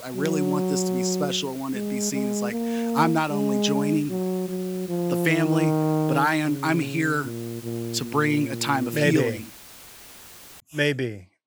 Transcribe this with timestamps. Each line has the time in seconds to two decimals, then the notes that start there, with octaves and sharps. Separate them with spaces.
0.15 F#3
1.74 G#3
2.12 G#3
2.51 A#3
3.31 G#3
4.10 F#3
4.48 F#3
4.88 F3
5.27 D#3
6.45 C#3
7.24 A#2
7.63 A#2
8.02 A#2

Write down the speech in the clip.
I really want this to be special. I want it to be seen as like I'm not only joining the family, but I am I'm here to bring a time of Maybe. healing. Maybe.